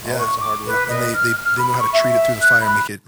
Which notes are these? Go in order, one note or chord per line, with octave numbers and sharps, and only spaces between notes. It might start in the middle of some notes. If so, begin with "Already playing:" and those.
C#6
D6
B4
D#5
F6
F6
B5
C#6
E5
F#6
B5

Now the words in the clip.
yeah, Olive's a hardwood. yeah. Yeah. and they, they they know how to treat it through the fire and make it